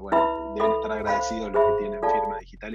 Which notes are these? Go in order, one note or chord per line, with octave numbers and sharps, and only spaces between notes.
E4 B4 E5 B5
A4 E5 B5
C5 F5 B5
G#4 C5 E5 B5
F4 A4 D5 F5 A5